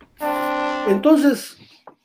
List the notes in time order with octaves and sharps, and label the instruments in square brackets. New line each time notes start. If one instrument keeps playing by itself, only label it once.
[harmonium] C4 [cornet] D4